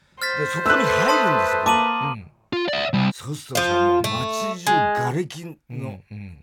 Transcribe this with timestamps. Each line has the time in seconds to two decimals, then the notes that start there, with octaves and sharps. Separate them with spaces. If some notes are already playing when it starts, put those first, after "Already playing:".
0.22 C5 F6 A6 B6
0.66 A3 A4 B4 E6 F#6
1.08 A5 C6 D#6
1.66 A#3 A5 D6 D#7 F#7
2.53 F4
2.68 D5 E5
2.93 C3 G3
3.55 F3 F4
4.04 A3
4.67 G#3